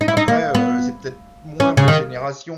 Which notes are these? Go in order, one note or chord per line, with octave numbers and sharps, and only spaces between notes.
D#4
E4
D#4
A#3
B3
C#4
C#3
D#3